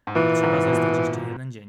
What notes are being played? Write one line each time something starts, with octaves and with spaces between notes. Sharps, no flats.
G#2
A#2 E3
G#2
B2
A#2